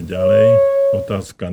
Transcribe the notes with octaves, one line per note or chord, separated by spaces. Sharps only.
C#5